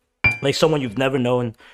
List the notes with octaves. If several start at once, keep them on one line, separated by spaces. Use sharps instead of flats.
D7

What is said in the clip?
Like someone you've never known,